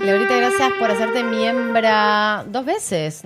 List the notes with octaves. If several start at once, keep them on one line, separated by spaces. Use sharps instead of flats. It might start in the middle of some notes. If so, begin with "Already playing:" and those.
Already playing: G4
A#4
C5
A#4